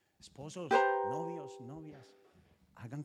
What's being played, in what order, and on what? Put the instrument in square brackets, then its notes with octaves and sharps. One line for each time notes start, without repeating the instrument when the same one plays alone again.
[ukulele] G4 B4 C5 A#5